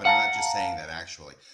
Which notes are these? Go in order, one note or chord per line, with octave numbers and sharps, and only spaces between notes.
F5 F#5 A5 A#5